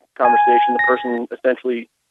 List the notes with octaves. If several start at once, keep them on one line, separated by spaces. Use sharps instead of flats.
G#5
A#6